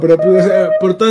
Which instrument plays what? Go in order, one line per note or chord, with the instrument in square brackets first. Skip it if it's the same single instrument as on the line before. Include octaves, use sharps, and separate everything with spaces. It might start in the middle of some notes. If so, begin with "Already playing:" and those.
[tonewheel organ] D#5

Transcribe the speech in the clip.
pero pues, por toda